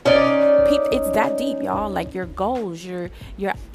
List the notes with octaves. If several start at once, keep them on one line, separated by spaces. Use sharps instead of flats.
C#4 D#4 D5